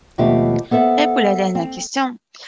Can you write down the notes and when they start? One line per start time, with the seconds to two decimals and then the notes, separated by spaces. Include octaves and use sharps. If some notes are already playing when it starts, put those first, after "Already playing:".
0.18 D#2 B2 F3 A3 G4 E5
0.71 B3 A4 C5 E5 F#5
1.55 C4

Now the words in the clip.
Et pour la dernière question,